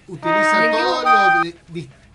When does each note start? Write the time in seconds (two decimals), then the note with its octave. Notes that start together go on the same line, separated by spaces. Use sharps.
0.24 D#4
1.05 G5 D#6